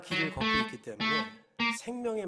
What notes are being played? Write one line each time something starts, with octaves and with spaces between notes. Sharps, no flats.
F#3
A3
A3
A#3